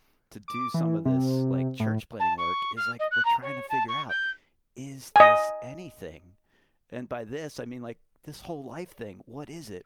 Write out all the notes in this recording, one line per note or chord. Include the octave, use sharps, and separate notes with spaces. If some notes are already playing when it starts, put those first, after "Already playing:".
D6
E3
C3
A2
A5
C#6
F6
D#5
F#6
A#5
C#5
A5
C#6
G6
D#5 G#5